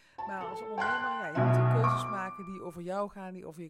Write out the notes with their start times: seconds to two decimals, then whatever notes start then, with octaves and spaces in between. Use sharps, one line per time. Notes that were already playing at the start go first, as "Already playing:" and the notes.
0.18 A5
0.41 A4
0.78 G5 A5 C6 F#6
1.35 B1 B2 E5
1.84 D6